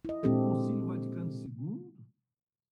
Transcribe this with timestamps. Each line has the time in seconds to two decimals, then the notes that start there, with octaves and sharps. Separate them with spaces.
0.05 E4 D#5
0.23 A#2 G#3 C4 D4 G4 A4